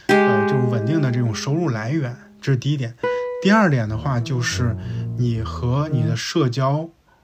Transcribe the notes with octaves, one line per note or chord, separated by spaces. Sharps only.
G#3 G4
B4
D#2
E3
F#2
A#1
E2
D#3